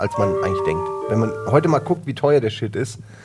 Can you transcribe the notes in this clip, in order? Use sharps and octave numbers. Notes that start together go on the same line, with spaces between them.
A#5
G4 D5 C#6
D6
A#5
A5
E4 A4 D5 D6
F6
F6
A6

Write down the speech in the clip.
als man eigentlich denkt. Wenn man heute mal guckt, wie teuer der Shit ist,